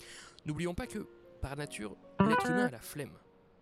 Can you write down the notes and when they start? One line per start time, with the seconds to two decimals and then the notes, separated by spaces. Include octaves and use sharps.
2.20 G3
2.26 A3
2.32 B4
2.38 G4
2.45 B3